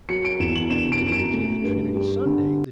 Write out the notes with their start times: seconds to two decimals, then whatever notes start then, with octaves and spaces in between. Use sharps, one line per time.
0.09 F#3 C#7
0.25 D7
0.40 E2 E7
0.55 F#7
0.70 D4 E7
0.92 D7
1.01 F#2
1.07 E7
1.12 D7
1.34 A3
1.64 G2
1.95 G3
2.26 D3